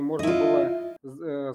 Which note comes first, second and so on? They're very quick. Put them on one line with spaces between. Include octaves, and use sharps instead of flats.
D#5 E4 F4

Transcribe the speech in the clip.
можно было Э,